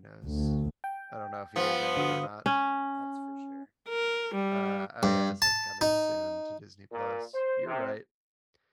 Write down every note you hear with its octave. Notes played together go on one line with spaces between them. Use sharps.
D2
G5
F3 B3
D3 F#4 D#6
C#4
A#4
G3
G2
A5
D#4
A#2
C5
C3